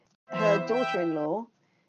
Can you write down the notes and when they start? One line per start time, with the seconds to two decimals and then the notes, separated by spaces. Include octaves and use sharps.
0.30 E3 B3 C5 E5
0.68 E5 G5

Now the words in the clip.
her daughter-in-law